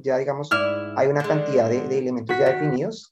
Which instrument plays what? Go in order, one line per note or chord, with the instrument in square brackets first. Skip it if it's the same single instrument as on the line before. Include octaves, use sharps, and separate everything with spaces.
[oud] G#2 E4 D5 [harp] F6
[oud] D3 G#3
[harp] F#4 B6
[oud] D#3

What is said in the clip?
ya digamos, hay una cantidad de, de elementos ya definidos